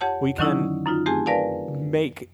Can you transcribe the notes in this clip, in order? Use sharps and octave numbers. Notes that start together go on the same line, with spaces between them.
F2 G4 C#5 F#5 A5
D3 D#3 F#3 C#4 D#4 E4
F#2 D#4 F4
A3 C4 G4 G#4 G#5 A5
A#4 B4 D5 F5 G#5 A5